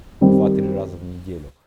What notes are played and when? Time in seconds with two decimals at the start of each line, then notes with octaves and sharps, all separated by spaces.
0.21 D#3 G3 C4